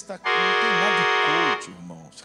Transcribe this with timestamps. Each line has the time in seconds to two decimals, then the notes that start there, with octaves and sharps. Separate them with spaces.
0.25 F#4 G#4 A#4 D5 C6